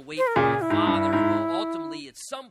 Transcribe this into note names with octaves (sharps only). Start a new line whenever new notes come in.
C5
A#4
A#2 C#3 G#4
E4
G#2
G2
G#2